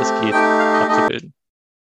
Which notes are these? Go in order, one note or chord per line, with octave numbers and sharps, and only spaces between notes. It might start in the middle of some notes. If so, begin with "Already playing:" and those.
Already playing: A3 C4 G4
A3 D#4 G4 G5
F5
D#5
A3 D#4 G4 D#5